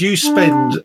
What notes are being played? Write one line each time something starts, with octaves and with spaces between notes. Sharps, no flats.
D4